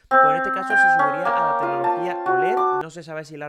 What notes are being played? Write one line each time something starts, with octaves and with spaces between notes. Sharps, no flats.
C4
G5
C#4
A#3
F4
A5
F#4
D6